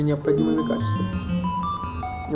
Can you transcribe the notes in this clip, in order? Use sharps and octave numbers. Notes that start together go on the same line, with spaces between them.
G#4
A#3
C6
G#2
F#3
E2
F3
B5
D6
E2
F#5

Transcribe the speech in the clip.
необходимыми качествами. И